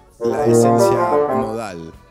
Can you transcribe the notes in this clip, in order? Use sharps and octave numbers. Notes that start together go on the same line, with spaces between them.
A#2
C3
D3
A#2 D#3
F3
G3
F3
D3
C3